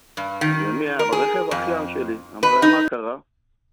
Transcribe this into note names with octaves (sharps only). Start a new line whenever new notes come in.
G2
D#3
A#4
G#4
F2
B4
D#4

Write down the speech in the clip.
ומי היה ברכב? אחיין שלי. אמר להם, מה קרה?